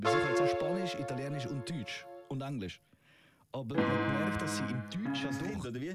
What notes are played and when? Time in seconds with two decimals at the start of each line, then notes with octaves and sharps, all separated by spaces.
0.05 F4 A4 C#5 F5
3.74 G#2 E3
5.05 C#3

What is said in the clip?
Bei sich jetzt auch Spanisch, Italienisch und Deutsch und Englisch. Aber man merkt, dass sie im Deutschen Das doch Kind, oder wie?